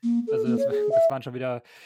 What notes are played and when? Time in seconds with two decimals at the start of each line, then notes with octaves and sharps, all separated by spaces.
0.03 A#3
0.27 A4
0.45 A#3
0.59 C#5
0.70 G#4
0.92 E5